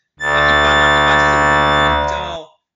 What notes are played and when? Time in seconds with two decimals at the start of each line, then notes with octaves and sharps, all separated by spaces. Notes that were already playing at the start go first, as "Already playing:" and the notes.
0.20 D2 A6